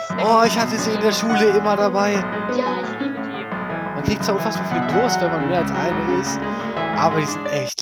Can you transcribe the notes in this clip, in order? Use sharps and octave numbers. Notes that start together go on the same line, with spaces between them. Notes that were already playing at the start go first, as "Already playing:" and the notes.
Already playing: E5
F#2
A3
F#2
B2
B1
G#3
B1
D3 F#5
E2
G#3
B3
A2
B1
G#3
B3
F#3 G#5
A2
C#4
A2
A2
B1
E3
B1
C#3
F#2
E3
F#2
B2 F#5
E5
E2 F#5
F#3 F#5
E2
C#3
C#2
F#3
C#2
C#3
D2
G#3
D2
E3 E5
G#2
G#3
D4
D5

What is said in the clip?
Oh, ich hatte sie in der liebe Schule immer dabei. Ja, ich liebe die. Man kriegt zwar unfassbar viel Durst, wenn man mehr als eine isst, aber Mm. die sind echt